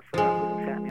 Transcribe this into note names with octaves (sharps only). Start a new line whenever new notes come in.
F3 G#3